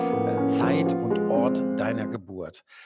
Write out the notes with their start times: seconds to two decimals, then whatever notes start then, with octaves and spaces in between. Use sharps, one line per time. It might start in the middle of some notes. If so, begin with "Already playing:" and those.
Already playing: F3 A#3 B3 C#4
0.12 A2
0.37 C#4
0.62 F3
0.86 F4
1.10 G#3
1.34 C4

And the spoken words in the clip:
äh, Zeit und Ort deiner Geburt.